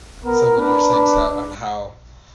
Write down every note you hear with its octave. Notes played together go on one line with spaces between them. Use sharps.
B3 A#4
D4 B4
D4